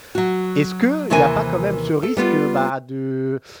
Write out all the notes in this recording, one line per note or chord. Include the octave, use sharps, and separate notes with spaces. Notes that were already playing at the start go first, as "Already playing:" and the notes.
F#3 F#4
D#2 C3 E3 C4 A#4 G#5
A4
G3 B3 F4